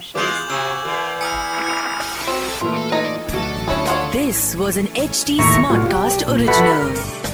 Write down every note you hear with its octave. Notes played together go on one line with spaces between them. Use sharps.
E3 G#3 B3 F4 G#4 D6 G6 F#7
C3 F#4 G#5 E6
E2 A#4
E4 G#5 A#5 D#6 F6 C#7
F6 C#7
C4
A#2 E3 A3 F4
D#4 G#4 A#5
B1 F#4
C#4 E4 G#4
F4 G#4 C#5 F#5
D#2 A2 E5 A#5 C#6
A2 F4 F#4
G4
A#2
F#4 A4 B4 E5 F#5 B5
A#4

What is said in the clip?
shows. This was an HT Smartcast original.